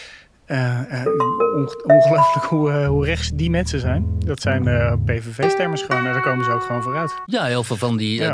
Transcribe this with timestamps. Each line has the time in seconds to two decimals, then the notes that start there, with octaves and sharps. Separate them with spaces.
1.06 A4
1.20 C6
1.40 A#4
1.90 E5
2.18 B5
2.87 D#1
3.83 E2 G#2
4.45 G2 B3
4.64 D#2 G#2 C#3
5.42 G4
5.91 F#4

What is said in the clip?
Uh, ongelooflijk hoe, uh, hoe rechts die mensen zijn. Dat zijn PVV-stemmers gewoon. En daar komen ze ook gewoon vooruit. Ja, heel veel van die, ja.